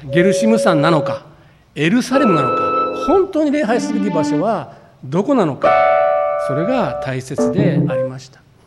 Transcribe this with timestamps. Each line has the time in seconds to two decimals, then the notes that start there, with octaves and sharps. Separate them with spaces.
0.09 C#5
2.13 F2 G#2 B4 E6
3.67 G3 C#4 D4
4.08 A5
5.63 D5 E5 F#5
7.38 B3 A4 D5
7.58 C#3 E3 F3 D4
7.90 C5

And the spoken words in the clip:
ゲルシム山なのかエルサレムなのか本当に礼拝すべき場所はどこなのかそれが大切でありました。